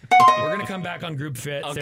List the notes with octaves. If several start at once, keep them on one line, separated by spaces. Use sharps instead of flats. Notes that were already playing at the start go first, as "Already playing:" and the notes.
F#5
C6
D#5